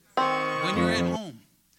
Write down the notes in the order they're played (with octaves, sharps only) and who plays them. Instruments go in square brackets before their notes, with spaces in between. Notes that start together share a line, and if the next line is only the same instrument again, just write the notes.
[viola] D#3 C#6 [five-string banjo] C4
[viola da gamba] F2